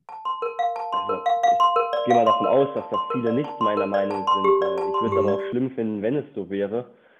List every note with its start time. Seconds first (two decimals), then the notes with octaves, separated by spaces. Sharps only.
0.09 A5
0.25 C6
0.42 A#4
0.59 F5
0.76 A5
0.93 C6
1.09 A#4
1.26 F5
1.43 F5
1.60 C6
1.76 A#4
1.93 D5
2.10 F5
2.27 C6
2.44 A#4
2.60 D5
2.77 A5
2.94 C6
3.10 A#4
3.27 D5
3.44 A5
3.61 C6
3.77 A#4
3.94 D5
4.11 A5
4.27 C6
4.44 G4
4.62 D5
4.78 A5
4.94 C6
5.12 G4
5.28 D5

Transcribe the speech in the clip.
Also ich gehe mal davon aus, dass das viele nicht meiner Meinung sind. Äh, Ich würde es Mhm. aber auch schlimm finden, wenn es so wäre,